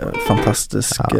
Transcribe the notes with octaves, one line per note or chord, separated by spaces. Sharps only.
A#4
A4
C#3 E3 E4 G4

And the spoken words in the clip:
fantastisk Ja.